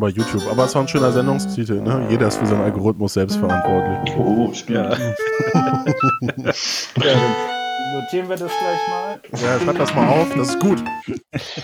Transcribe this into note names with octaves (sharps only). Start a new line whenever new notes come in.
B3 D4 F4 F#4 C5 C#5
B3 G4 A5 D6
G#3 B3 C#4 D4 F4 G4
E3
A2 C#3 E3 B4 C#6 D6
C2 F#5
G#1
G#3
D#5 G5 D#6 G6
F#1 A#4 F#5 G5
B3
D5
A4
C4
C5
E6
B3 A4
F#5
A4 G#5
G2
F3
G#2
D3
C#4
C#4
F4
D#2
A5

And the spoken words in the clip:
bei YouTube. Aber es war ein schöner Sendungstitel, ne? Jeder ist für seinen Algorithmus selbst verantwortlich. Oh, stimmt. Ja. ja, dann notieren wir das gleich mal. Ja, schreib das mal auf, das ist gut.